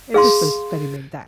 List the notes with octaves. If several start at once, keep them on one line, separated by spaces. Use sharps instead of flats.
G#4 F5 C6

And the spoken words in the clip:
eso es experimentar.